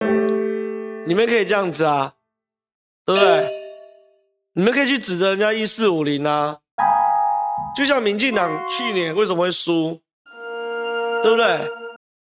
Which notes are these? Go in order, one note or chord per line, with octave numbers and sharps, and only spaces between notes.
A3 G4
G4 D#5 E5 F7 F#7
F5 G5 G#5 A#5 B5 D#6
F#4 F5 C6
A#3 F6